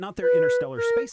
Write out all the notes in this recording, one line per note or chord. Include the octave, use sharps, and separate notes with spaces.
B4
A#4